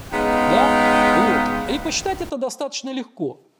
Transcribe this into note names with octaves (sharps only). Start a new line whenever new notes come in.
G#3 B3 C#4 D#4 F5 G5